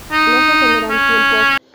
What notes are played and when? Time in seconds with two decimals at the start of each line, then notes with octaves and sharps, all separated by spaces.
0.12 D#4
0.90 C#4